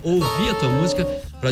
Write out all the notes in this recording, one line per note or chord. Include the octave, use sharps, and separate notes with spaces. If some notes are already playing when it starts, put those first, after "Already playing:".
C#4 A4 A#4 D#5
C4 D4 C#5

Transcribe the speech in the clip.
ouvir a tua música para